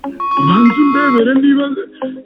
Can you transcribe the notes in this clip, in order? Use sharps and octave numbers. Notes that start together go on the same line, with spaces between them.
C#6
C#6
C#6
E6
C7